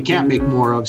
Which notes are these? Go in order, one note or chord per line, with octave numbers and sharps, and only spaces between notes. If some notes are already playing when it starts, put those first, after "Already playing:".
C#3
C#4